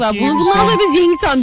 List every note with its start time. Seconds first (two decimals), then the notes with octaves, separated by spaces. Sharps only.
0.22 A5
0.34 B5
0.46 G5
0.58 C6